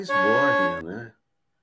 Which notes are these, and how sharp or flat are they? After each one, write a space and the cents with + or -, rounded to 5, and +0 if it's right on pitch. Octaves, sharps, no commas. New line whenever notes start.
D4 -40 C#5 +0 C#6 +0